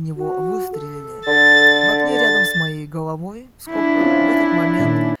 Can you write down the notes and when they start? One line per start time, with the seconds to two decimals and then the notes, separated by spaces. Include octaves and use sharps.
0.16 F#4
0.72 A4
1.27 D3 A6
2.09 A6
3.70 D4 E4
4.00 C4 C#4 F4
4.79 A#2 D#3 C#4